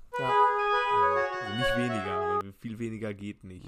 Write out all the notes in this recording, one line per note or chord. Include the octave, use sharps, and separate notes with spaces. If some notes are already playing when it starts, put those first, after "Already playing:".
B4
G#4
G#4
G#5
B4
G#4
C#5
F#4
F#4
F#5
C#5
F#4
E5
G#4
G#4